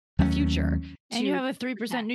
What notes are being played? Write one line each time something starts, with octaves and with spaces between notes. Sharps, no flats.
D#2 F#3 A3 C#4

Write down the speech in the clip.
a future. And you have a 3% New.